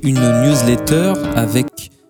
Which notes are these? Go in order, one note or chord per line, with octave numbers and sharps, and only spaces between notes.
D#3 D5
G#2
D3
F#2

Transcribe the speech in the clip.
une newsletter avec